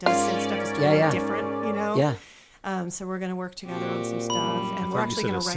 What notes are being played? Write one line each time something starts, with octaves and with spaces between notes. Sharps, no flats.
G#2 C#4 F4 A#4 D5
A#2 C4 F#4 G4
F#2 G3 B5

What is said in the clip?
does synth stuff is Yeah, totally yeah. different. You know, Yeah. Um, so we're going to work together on some stuff, and thought we're actually going to write.